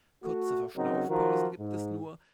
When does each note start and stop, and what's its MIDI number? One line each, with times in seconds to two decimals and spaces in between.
0.23 0.63 57
0.23 0.63 66
0.76 1.03 49
0.76 1.03 54
0.76 1.03 60
0.76 1.03 63
0.76 1.03 70
1.09 1.47 51
1.09 1.47 53
1.09 1.47 66
1.09 1.47 70
1.59 1.97 44